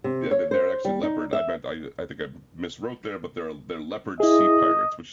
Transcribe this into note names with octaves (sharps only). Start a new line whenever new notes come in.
C3
C#5
C5
G3
D#4
E5
E4 G#4 D#5